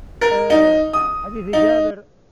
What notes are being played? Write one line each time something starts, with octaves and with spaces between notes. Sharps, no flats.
A#4
D#4
D#6
D#4